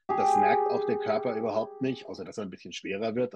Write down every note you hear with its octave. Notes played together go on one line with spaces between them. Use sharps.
G4 G#4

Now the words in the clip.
Das merkt auch der Körper überhaupt nicht, außer dass er ein bisschen schwerer wird.